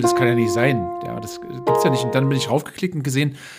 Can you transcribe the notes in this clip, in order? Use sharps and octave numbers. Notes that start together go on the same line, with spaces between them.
F4
G#3 A#4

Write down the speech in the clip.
Das kann ja nicht sein. Ja, das gibt's ja nicht. Und dann bin ich raufgeklickt und gesehen,